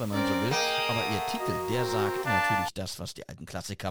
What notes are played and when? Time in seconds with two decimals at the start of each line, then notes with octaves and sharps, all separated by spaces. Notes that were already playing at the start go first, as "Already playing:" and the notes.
0.13 C4 C#4 A#4 D5
0.51 A#3 G#4 D#5 G5 D#6
0.99 A3 F#5
1.40 F#4 D#5
1.72 C4 A#4
2.25 D4 F5 A5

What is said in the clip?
wenn man so will, aber ihr Titel, der sagt natürlich das, was die alten Klassiker